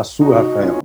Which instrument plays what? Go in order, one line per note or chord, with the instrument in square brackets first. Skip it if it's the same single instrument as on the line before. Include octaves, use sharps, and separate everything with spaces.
[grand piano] D#4 F#4
C#4 F4